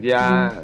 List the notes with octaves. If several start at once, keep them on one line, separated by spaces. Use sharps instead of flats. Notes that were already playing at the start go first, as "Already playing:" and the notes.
G3
F#3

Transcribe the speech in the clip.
ya